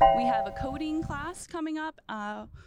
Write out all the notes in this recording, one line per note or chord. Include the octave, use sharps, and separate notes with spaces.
C#5 E5 G5 C6